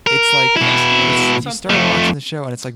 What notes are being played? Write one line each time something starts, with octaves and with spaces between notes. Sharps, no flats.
A#4
B2 E4
F2 A3